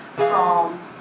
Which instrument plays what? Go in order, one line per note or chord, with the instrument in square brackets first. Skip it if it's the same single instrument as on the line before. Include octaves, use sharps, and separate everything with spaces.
[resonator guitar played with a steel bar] E3 G#4 F5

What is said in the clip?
from